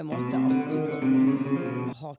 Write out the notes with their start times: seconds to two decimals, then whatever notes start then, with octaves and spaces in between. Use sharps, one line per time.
0.12 B2
0.31 C3
0.50 D3
0.69 D#3
0.89 D3
1.02 C3
1.14 C3
1.27 C#3
1.37 C3
1.45 C#3
1.56 F3
1.65 B2